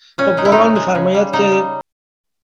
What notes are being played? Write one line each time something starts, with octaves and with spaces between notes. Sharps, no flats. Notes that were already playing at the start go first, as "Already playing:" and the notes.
A#2 C#4
G#3 D#4
E4
A#2 D#4
G#3
C#3
G3
C#3 D#4
G3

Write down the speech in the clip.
خب قرآن میفرماید که